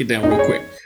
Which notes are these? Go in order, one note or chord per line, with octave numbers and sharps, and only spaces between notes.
D#4
G#4
C#5